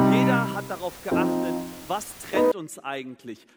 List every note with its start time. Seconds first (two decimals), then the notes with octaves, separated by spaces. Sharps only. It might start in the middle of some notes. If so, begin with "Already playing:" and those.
Already playing: C3 G3 C4 D#4
1.11 F3 C4 D#4
2.34 B3 D#4